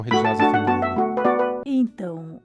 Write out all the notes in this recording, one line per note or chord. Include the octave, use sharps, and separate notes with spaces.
A3 F#4 B5
A5
A3 D4 F#4 A5
F#5
B3 F#4 A5
E5
A3 F#4
B4
B3 F#4 D5
B4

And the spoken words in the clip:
religiosa feminina? Então,